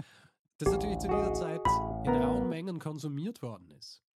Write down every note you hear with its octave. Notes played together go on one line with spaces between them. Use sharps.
A1 D2 G4
F#4 G#4 D#5
A1 A2 B5
B3 A#4 A#5